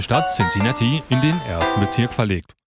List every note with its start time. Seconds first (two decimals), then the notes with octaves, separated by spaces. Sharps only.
0.13 C#5 F#5
0.40 A#4
0.60 D4
1.12 A3
1.32 A4
1.61 B3 C4 E4 G4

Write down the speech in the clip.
Stadt Cincinnati in den ersten Bezirk verlegt,